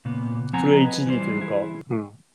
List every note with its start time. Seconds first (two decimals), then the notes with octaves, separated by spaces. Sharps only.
0.05 A#2 C#3 A#3 B3
0.53 F3 C4 F#5 G#5 A#5
0.75 B4 D#5 G#5
1.07 E3 G3 C5
1.41 E4 G#4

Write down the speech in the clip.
フル HD というか、うん。